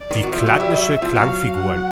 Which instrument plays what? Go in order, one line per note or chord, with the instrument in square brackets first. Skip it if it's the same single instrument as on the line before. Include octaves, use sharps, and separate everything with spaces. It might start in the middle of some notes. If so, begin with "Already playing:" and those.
Already playing: [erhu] D5
[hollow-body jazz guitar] D#3 D#4
F#4
[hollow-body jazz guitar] F3 F4 [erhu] E5
[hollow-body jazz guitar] F#3 F#4
G3 G4
F#3 F#4
F3 F4
[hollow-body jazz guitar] F#3 F#4 [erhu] F5
[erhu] F#5